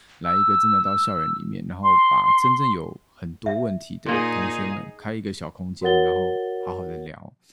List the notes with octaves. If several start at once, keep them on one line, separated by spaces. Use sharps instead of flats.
E6
C6
E5
A#2 A#3 D#4 G#4
F#4 A#4 C#5 F#5 A6 G7